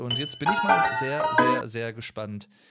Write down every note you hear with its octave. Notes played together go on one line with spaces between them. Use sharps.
F#7
G#5 A#5 F6
E5 G5 A5 D6 F#6
A5 A#6
D#5 A#5
B3 D#4 B5 G#6